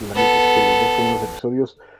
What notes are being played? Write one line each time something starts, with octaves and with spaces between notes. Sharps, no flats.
B3 A4